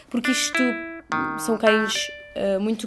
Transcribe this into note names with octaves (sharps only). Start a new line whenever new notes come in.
D4
E4
D#3
A3
D5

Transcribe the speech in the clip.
porque isto são cães uh, muito